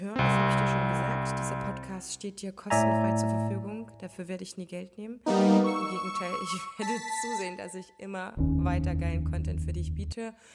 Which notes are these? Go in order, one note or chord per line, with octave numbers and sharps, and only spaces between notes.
C2 C4
A2 D5 E5 G#5 A#5
G3 A#3 B3 D#4
C#6 E6
A5 B6
F1 D#2 C#4